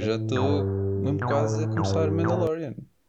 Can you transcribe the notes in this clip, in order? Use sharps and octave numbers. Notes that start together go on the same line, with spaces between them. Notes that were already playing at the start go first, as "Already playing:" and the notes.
Already playing: A2
G2
B2
A2
G2
A2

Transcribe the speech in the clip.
já estou mesmo quase a começar Mandalorian.